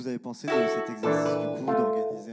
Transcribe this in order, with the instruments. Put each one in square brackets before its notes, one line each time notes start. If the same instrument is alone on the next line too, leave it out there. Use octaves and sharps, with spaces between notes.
[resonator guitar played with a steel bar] E4 F#4 A4
[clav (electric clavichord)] A#2 E3 D4 [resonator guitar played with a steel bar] A4
[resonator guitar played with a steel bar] B4
[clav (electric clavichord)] A3 F4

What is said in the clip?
vous avez pensé de cet exercice, du coup, d'organiser